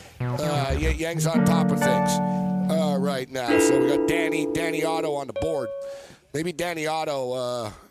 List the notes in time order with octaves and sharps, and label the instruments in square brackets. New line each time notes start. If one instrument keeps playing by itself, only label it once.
[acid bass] B2
E3
C3
D2
B1
[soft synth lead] D#3
[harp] D3 A#3 [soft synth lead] F#3
[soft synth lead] F#3 [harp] D5 F#5 A5
[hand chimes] D4 E4 F4 A4 B4
C#5